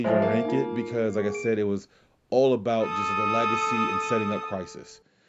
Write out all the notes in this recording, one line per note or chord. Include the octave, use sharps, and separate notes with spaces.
F3 F#3 G#3 C5 E5
A#3
D#4 F4
G#4
D7
A4 D#6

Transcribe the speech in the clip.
even rank it because, like I said, it was all about just the legacy and setting up Crisis.